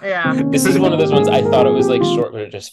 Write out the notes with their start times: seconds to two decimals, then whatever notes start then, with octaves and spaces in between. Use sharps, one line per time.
0.24 C3 D#3 A#3 C4
0.38 C#4
0.53 C4
0.68 G#2 D#3 A#3 C#4
0.83 D#4
0.98 G4
1.12 G#2 D#3 A#3 G#4
1.45 A#4
1.57 A#2 F3 C4 G#4
1.79 G4
2.01 D#3 G#3 C4 F4